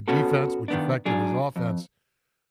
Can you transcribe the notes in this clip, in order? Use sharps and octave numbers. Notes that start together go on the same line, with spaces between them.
B3 C#4 F#4 A4
D#3 B3 D4
F#3 D4 G#4
F2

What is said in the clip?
defense, which affected his offense.